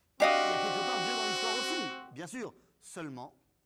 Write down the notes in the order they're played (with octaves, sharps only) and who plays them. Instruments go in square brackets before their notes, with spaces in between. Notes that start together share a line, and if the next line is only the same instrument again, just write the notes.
[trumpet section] C4 F#4 [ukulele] D4 D#5 [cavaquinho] G4 F5 D#6